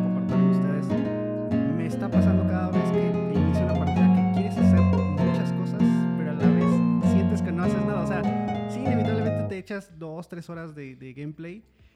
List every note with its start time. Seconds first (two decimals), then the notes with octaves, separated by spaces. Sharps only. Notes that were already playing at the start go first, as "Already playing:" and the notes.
Already playing: A#2 F#3 D#4
0.29 C3 D#3 F#3
0.89 A#2 G#3 D#4
0.97 C#4
1.05 D#4
1.51 A#2 G#3 C#4
1.91 C4
2.12 F#2 F3 A#3 D#4
2.73 C3 F3 G#3 F#4
2.94 G#4
3.14 G#4
3.35 F2 C#3 F3 A#3
3.55 D#5
3.69 D#5
3.75 F5
3.87 F#5
3.96 G#2 F#3 A#3 G#5
4.17 F#5
4.36 F5
4.56 F#2 F3 A#3 C#5
4.77 C5
4.93 A#4
4.98 C5
5.17 C3 F3 A#3 A#4
5.27 C5
5.34 A#4
5.79 C3 F3 A#3
6.40 A#2 F3 A#3 G#4
6.61 C#5
6.71 C5
7.01 F#2 F3 A#3
7.63 D#2 C#3 G#3
8.23 A#2 F3 G#3 F#5
8.48 F#5
8.55 F5
8.85 G#2 D#3 A#3 F#5
9.05 F5
9.21 F5
9.26 D#5